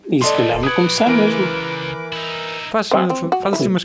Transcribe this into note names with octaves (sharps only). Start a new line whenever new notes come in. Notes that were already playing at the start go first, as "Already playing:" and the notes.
A2 E3 A4 D5 D#5 C6
A#2 B4 F#5 D6 D#6 G#6
C#3 E3 G#3 A#4 D7
D#4 E4
C4
C4
F#4
E4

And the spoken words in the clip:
E se calhar vou começar mesmo. Faz, Pá, faz assim umas